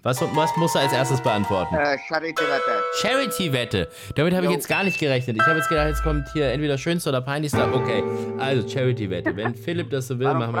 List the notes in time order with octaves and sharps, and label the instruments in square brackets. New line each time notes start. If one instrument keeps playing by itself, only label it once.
[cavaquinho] G4 D5 B5
G#4 A#5
A4 C6
E4 F#4 A#4
A#4 A#5 B5
F5 G5
[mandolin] B4 C#5 E5 E6
[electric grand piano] E7
E5 E6 G6
[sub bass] A1
[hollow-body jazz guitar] A2 A3 A#3 D#4 G4 A4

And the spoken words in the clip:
Was, was musst du als erstes beantworten? Äh, Charity-Wette. Charity-Wette. Damit habe ich jetzt gar nicht gerechnet. Ich habe jetzt gedacht, jetzt kommt hier entweder schönster oder peinlichster. Okay, also Charity-Wette. Wenn Philipp das so will, Warum machen wir.